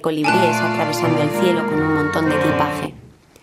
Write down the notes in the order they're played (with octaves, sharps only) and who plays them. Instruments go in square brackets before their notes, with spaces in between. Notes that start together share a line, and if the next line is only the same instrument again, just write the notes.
[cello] A#2 [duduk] A3 [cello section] F4 D5 [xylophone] G#5 A5 F#6
[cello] B2 D#3
[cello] G#3 A#3 [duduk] A#4
[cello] F#2 F#4
[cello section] D3 C#4 [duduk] C5